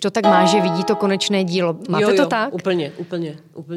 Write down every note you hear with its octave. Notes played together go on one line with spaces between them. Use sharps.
E4 G#4 E5 A#5